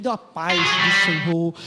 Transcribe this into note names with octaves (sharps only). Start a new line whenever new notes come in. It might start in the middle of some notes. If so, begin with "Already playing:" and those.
F4
F#3
G#4
F#3
G3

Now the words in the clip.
deu a paz do Senhor,